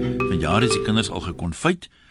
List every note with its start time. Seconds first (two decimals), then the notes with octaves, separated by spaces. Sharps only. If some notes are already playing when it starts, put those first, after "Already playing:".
Already playing: C2 B2 G3 B3
0.20 G4
0.51 G4
0.61 A4
0.71 G4